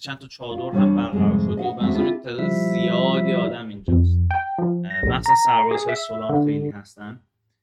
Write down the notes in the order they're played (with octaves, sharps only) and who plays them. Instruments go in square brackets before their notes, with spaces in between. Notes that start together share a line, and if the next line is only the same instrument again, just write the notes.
[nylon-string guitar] F4
E2 B2 G3 A#3 D4 C#5
F2 G#2 C3 G3 G#3
D#5 F5 F#5
E2 G#3 C4 F#4 E5
C4 E4 F4 G4 A4
[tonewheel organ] F3 G3 E4 E5
[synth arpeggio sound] F2
G5
F3
A#6
A#1
A#5
G#4
E5
D3